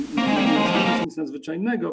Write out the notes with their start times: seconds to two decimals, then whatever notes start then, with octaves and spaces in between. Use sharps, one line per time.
0.17 A#3 C4
0.27 G#3
0.36 G3 C4
0.46 A#3
0.56 D#2 G#3
0.66 F3
0.75 D#2 G3
0.85 A#3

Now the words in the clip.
więc to nie jest nic nadzwyczajnego.